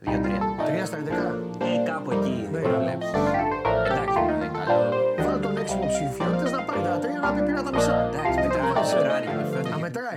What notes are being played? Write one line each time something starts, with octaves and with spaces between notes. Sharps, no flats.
C2 A#2 G3 D#4
F4
A4
A#2 A3 D#4
A#1 A2 F3 A#3 D4
A#2 G3 A#3 D4 C5
F2 C3 G3 A#3 D#4
A2 F3 A3 C4
D#5
A1 G2 D3 A3 D4 D5
F4
G4
A4
C5
A1 A2 F3 A3 D4 A#4
A4
G4
G4
D#2 D#3 A3 F4
D#4
F4
A4
A#2 G3 A#3 D4 C5
C5
D2 D3 G3 D4 D#5
F5
D#5
C2 C3 G3 F5
D#5
F5
A#1 A#2 F3 C4 D#4 D5
F5
D#5
F5
G2 F3 A#3 D4
C2 A#2 G3 D4
A#1 A#2 F3 A#3 D4 D#5
D#5
C2 C3 F3 F5
D#5
C5
A#4
A#2 A3 C4 D#4 D5
D5
D#5
G2 D3 F3 A3 F5
F5
D#5